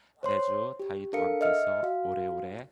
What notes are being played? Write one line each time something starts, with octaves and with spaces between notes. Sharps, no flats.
C5 C#5 C6
G4
D4 A4 A#4 F5 C#7
D#5 E5 F6 C#7
F#4 F5